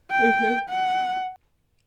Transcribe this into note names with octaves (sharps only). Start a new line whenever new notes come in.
G5
F#5